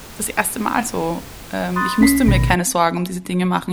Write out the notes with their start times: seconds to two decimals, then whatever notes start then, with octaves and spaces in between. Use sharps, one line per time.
1.76 B5 C6 D#6 F#6 A6
1.99 B1 C#4 B6 C7
2.26 A1 B2 D#3 B5 A#6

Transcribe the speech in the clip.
das erste Mal so. Ähm, ich musste mir keine Sorgen um diese Dinge machen.